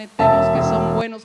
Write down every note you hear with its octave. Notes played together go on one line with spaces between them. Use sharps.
E1 E5 A5
E1